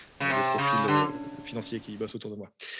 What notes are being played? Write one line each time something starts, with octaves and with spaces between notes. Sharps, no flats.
C#3
C3
C#3
D3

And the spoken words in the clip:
euh, des profils euh, financiers qui bossent autour de moi.